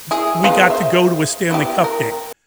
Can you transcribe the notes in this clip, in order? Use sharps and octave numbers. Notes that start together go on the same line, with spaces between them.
E4 G#4
G#3 B3 F4
C5 E5
B3 E4 G4
A#4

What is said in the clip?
we got to go to a Stanley Cup game.